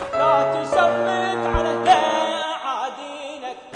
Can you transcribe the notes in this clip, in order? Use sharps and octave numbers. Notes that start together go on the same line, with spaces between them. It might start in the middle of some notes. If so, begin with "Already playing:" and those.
Already playing: C#5
C#3 E5
A#2 D5
A#2
A2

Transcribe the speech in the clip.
لا تشمت على عادينك.